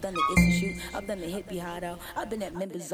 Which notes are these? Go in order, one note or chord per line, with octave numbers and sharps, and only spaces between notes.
C#6 D#6
B1 F3 C7 D7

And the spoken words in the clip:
done the Institute, I've done the Hippie Hideout, I've been at members